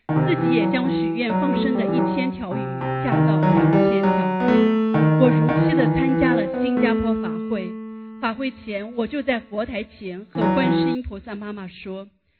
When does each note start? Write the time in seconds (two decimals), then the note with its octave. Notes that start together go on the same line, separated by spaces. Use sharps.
0.09 D#3
0.16 C3
0.38 E3
0.61 F#3
0.84 E3
1.30 F#3
1.44 B3
1.52 A3
1.75 G3
1.88 E3
1.98 F#3
2.51 C3
2.81 C3
3.12 D#3
3.43 F#3
3.49 E3
3.57 D#3
3.64 E3
3.73 G3
4.03 F#3
4.40 B3
4.48 A3
4.94 D#3
5.24 D#3
5.49 D#3
5.55 E3
5.79 D#3
5.85 E3
6.08 E3
6.30 C4
6.54 B3
6.77 A3
10.35 E3
10.41 F#3
10.63 E3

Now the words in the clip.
自己也将许愿放生的一千条鱼加到两千条。我如期的参加了新加坡法会。法会前，我就在佛台前和观世音菩萨妈妈说：